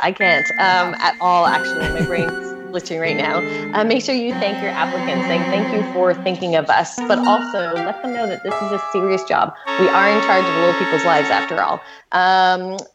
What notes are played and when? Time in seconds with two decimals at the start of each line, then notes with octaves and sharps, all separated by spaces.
0.21 A#3 A6 C7
1.46 F#3 A#3 C4 F#4 G4 F#6
3.05 D#3 G#3 D4 A4 C7
4.28 F#3 C4
6.98 B3 A#4
7.23 A#5 F6 F#6
7.76 G4 F5
8.03 F5
8.49 G#4 E5 D6
9.66 C#4 A4 C#5 A#5